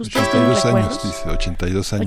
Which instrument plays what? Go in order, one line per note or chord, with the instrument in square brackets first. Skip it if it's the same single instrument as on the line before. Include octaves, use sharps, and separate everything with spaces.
[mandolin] E4 G4 C#5 E5